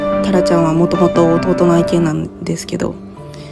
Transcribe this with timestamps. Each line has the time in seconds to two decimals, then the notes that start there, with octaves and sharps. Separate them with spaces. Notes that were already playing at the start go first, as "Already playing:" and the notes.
Already playing: D3 G3 D5
0.12 G3
0.33 D3
0.53 D3
0.74 D3
0.94 G3 D5
1.15 C3
1.36 C3
1.56 G3
1.77 G3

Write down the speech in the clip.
タラちゃんはもともと弟の愛犬なんですけど